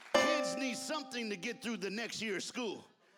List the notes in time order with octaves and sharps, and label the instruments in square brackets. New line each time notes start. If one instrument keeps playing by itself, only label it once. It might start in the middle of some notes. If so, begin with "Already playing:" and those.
[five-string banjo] C4 D5